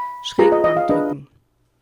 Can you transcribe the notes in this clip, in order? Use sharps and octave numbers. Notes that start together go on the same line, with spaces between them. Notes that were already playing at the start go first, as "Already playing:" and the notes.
Already playing: B5
F4 G#4 B4 A#5
D#5
D#5
F5
D4 G#4 B4 D#5